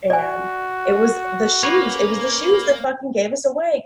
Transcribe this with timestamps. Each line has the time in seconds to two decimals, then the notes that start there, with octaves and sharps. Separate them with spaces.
0.10 F#4 D5 G#5
1.63 A#3 C#4 B4 C#5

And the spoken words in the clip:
And it was the shoes. It was the shoes that fucking gave us away.